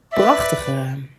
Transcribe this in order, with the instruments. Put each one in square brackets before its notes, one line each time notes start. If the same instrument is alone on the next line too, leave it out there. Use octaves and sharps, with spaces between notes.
[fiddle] B4 D5 [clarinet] E5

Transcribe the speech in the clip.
prachtige